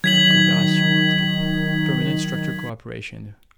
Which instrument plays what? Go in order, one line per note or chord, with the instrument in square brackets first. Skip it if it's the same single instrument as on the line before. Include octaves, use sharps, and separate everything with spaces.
[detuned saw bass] D#3 [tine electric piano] F#3 [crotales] G#6 B6 F#7